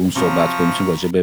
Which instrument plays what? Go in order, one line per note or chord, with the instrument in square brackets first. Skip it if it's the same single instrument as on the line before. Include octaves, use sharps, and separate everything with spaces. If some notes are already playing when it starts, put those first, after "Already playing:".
[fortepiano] C3 F#3 [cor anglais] F3 [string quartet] A#5 B5 [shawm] C#6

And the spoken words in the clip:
اون صحبت کنیم می‌تونیم راجع به